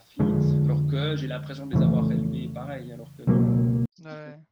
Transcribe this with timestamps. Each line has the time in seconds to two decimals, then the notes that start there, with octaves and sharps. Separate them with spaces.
0.19 F2 D3 F3 G#3
1.73 F2 C#3 E3 A3
3.27 C#2 B2 F#3 A#3